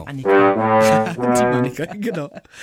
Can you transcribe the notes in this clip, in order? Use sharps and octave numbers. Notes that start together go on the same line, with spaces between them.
G2
A2
B2